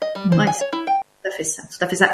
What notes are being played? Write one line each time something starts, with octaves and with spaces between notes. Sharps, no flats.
D#5
G3
C5
G#5
C#5
E4
G5